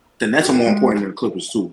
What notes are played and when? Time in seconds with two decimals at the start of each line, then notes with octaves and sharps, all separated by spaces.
0.42 F#4 G4
0.66 G#3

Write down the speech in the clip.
the Nets are more important than the Clippers too.